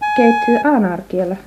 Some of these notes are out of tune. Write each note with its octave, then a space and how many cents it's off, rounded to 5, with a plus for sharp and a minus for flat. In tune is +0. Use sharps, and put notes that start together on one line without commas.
G#5 +20